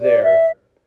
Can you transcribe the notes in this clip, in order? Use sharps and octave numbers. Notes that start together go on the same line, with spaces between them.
D5
E5